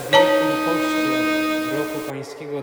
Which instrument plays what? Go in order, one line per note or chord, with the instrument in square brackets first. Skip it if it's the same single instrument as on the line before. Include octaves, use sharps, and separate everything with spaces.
[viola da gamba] D#4 [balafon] C#5 A5 A#5